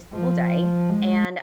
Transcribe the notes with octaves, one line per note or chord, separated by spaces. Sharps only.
F3
G#3